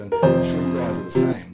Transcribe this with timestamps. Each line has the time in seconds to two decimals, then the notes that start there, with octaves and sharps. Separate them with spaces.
0.12 A#4
0.23 F2 C3 F3 C5
1.15 C3 F3